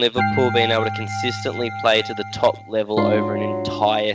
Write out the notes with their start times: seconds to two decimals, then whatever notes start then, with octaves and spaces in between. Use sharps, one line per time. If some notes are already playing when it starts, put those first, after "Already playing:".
0.17 G#2 G5 F6 C7
2.97 G#2 F#3 D4 F4 C6